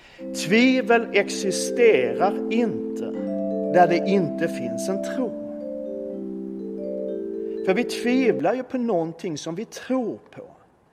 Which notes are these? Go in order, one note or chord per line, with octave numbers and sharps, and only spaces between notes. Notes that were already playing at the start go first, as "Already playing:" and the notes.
G3 C4 E4 C5
G3 C4 E4
A4
C5
A4
G4
A4
A3 C4 E4 A4
G3 D4 C5
E5
E5
A4
D5
E5
G3 C4 E4
E5
D5
A3 D4
C5
G4
G3 C4 E4
A4
D5
C5
A4
A3 E4 G4
A4
A4
G3 E4 A4
C5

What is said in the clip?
Tvivel existerar inte där det inte finns en tro. För vi tvivlar ju på någonting som vi tror på.